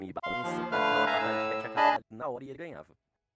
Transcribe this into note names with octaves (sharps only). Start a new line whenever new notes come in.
F5 C6
D#2 F3
D3 A3 B4 F5 F6
E5 F5 G#5 A#5
A2 E6
D4 G#4 D#5 G#5 A5 B5